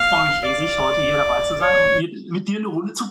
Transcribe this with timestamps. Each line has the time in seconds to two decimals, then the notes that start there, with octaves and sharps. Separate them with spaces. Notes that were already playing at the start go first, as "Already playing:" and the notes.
Already playing: F5
0.45 D5
1.61 C#5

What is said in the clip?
Freue mich riesig, heute hier dabei zu sein und mit, mit dir eine Runde zu